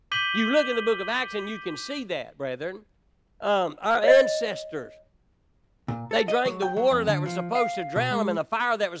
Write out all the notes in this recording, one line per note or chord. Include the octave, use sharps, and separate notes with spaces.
D6 G6 B6 D#7 F#7 G7
C#5 D#5
A#2
A4
D#5
F#3
G5
F#3
F2
D3
F3
F5
B2
G#3